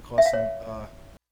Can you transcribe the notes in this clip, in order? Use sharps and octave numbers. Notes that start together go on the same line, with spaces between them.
E5
F5
C#5